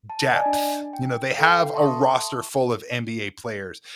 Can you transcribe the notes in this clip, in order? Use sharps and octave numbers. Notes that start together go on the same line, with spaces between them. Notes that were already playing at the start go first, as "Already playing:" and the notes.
A5
D5 D#5 G#5
D4
G5
A4 F5 G5 C7
E5 A5 C6 C#6 D#6